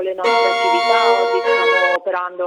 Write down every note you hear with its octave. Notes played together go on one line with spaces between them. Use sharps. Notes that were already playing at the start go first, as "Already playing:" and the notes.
A#4 F5 C#6
C#5